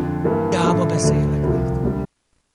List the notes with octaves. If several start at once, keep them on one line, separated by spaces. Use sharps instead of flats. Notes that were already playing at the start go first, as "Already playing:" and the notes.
Already playing: F2 D3
G2 E3 A#3
A2 F3 A3 D4 A4
D2 D3 A3
C2 C3 F3
D3 G3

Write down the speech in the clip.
Jába beszélek nektek.